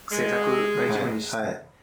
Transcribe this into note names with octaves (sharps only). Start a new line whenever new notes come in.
G#3